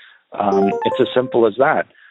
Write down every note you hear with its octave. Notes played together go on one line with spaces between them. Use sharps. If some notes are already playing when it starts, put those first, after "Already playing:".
G4
F5
A#4
A5
C5